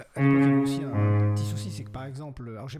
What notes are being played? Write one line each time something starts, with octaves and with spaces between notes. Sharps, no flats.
C#3
G#2